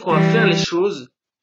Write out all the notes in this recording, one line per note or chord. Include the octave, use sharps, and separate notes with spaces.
E3 G3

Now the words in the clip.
qu'on va faire les choses